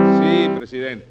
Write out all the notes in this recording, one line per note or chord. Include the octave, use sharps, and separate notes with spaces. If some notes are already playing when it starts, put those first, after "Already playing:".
Already playing: E3 G3 C4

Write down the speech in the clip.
Sí, presidente.